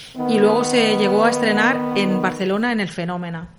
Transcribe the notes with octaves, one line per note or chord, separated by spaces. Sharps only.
D#3 B3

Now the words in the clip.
Y luego se llegó a estrenar en Barcelona en el Fenómena.